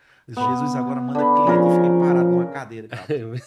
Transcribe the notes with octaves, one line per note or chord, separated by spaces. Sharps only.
B3
D3 B4
C#3 F3 A#4